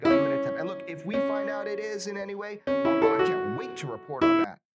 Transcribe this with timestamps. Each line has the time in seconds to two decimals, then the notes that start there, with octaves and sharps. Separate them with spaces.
0.05 E4
0.11 C#4
1.14 C#4
2.67 C#4
2.85 E4
3.02 A4
3.19 F#4
4.21 E4